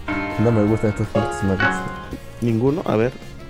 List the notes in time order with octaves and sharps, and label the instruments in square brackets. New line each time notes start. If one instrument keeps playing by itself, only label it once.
[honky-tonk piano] G2 [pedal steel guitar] D#4 F4 A4
[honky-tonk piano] F4 G#4 C#5
[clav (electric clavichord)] F#3 C#4 F#4 [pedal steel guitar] C6 F#6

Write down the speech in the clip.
No me gustan estos, estos mangas. Ninguno, a ver.